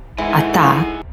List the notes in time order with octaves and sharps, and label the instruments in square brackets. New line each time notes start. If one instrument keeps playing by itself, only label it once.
[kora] G#2 G#3 [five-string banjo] E3 [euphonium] E4 [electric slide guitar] A4 F#5 G#5